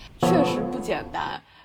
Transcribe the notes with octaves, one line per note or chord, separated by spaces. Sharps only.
F3 B3 A4 C#5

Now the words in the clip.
确实不简单，